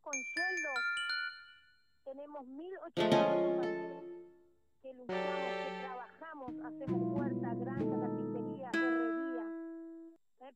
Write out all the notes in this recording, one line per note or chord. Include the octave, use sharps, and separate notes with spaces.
D7
A6
D7
F6
F#7
F#6
F3 G#3 A3
C#4 F4 D#5 G#5
A4
F#3 G4 A4 D5
D#4
B2 F#3 G#3 E4 F4
G3 B3
D#3 G#3 A#3 D#4 A4
E4